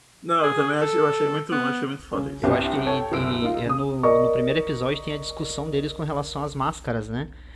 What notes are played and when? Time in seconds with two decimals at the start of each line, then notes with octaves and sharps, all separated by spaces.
0.43 G#4
0.81 A4
1.52 B3
2.13 C#3 C#4
2.43 C2 G2 C4 C#4 G4
2.86 A4 C#5 G5
3.12 F#1 C2 E6 D7
3.42 A#3 D#4 F4
3.65 C#3 D#6
4.03 A#4 D5 D#5 C#6